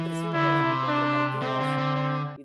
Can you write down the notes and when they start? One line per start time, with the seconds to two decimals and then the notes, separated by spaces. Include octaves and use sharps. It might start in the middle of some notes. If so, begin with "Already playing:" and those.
Already playing: E3
0.34 D3 E4
0.60 C3
0.88 D4
1.42 C3 C4
1.60 D3
1.78 D3
1.96 D3